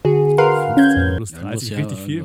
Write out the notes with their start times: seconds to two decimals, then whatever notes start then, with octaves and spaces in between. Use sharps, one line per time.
0.05 D3 F#4 G#4
0.38 A#4 B4 F5 F#5 C6 F6
0.77 C#4 G6 G#6
0.97 F2